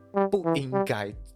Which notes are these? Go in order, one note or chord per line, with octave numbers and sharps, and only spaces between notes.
G3
E3
G3